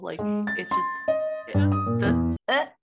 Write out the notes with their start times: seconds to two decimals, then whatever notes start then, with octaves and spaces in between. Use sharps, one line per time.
0.19 G#3
0.47 A6
0.71 C6
1.08 D#5
1.54 G2
1.72 D#6
1.86 A#2
2.05 E2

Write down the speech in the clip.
Like it just, Yeah. the, eh.